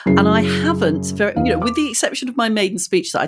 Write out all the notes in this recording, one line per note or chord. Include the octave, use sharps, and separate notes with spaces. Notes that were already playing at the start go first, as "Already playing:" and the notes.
F#2 C#3 E4 G#4 C7
E2 D#4 F5
D6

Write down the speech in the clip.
And I haven't very, you know, with the exception of my maiden speech that I